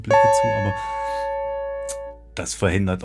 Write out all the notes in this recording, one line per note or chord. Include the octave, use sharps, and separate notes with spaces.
C#5 A5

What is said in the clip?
Blicke zu. Aber das verhindert